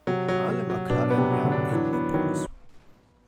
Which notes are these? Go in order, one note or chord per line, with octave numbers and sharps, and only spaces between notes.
C3 F#3
F#3
C3 F#3
F#3
B2 D4
B3
C3
F#3
D3
D4
E3 F#3
B3
D#3 F#3